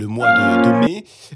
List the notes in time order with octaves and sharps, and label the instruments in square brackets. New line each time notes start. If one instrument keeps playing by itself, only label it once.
[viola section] F3 A#3 C#4 F5